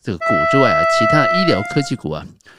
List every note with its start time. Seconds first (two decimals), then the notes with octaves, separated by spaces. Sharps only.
0.21 E5
1.48 F5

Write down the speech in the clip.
这个股之外啊，其他医疗科技股啊，